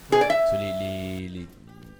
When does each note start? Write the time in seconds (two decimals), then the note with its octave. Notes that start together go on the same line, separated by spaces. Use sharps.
0.12 G#4
0.21 D5
0.30 E5